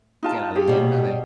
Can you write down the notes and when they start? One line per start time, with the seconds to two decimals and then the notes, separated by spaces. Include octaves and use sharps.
0.23 D#4 F4 A5
0.56 G4 G#4
0.67 B2 G3 C#4